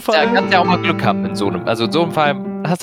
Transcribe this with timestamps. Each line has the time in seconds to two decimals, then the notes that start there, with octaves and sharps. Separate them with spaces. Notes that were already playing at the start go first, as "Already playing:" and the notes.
0.22 G3 A#4
0.37 A4
0.43 A2
0.51 G4
0.63 A2 A4
0.83 G3
1.03 G3
1.24 A2
1.44 A#2
1.64 A#2
1.84 G3
2.05 A#2
2.24 G3
2.44 G3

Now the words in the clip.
Fall. Ja, kannst ja auch mal Glück haben in so einem. Also in so einem Fall hast